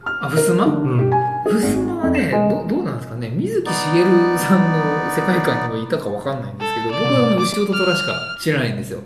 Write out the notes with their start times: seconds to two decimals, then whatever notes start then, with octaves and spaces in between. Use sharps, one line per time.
0.06 F6
0.37 A#4
0.66 D3
0.99 G4
1.12 G#5
1.46 G#4
1.63 G#1
2.03 F2
2.15 E7
2.32 G#3
3.66 B3 D#4 D5
6.60 A4
6.91 D5
7.39 D6
7.73 F6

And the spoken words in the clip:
あ襖うん襖はねどどうなんですかね。水木しげるさんの世界観にはいたかわかんないんですけど僕はあの牛尾と虎しか知らないんですよ。